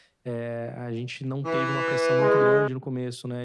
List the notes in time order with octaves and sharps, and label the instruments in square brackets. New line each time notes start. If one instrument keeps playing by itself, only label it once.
[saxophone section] E3
[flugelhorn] G#3